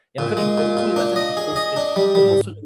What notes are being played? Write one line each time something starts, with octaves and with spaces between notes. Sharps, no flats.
A#2
G#3
A#2
A#2
D4
D#5
G#4
D#5
D4
G3
G3